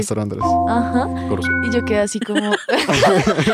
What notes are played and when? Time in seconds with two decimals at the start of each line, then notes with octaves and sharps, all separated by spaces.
0.41 F2 C4 E4 F5 C6
1.44 F#6 C#7